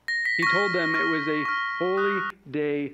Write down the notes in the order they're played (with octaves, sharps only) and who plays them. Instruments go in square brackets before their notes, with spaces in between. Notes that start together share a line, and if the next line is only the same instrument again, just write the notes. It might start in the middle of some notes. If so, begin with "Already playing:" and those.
[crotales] A#6
B6
C#6 F6 A#6
C#6 F6
C#6 F6
D#6 F#6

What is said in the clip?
He told them it was a holy day